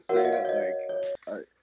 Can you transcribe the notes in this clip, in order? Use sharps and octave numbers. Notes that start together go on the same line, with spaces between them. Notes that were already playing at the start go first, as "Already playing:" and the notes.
F#4 A#4 C#5 F#5
F5
D#5
F5
C#5
D#5
C#5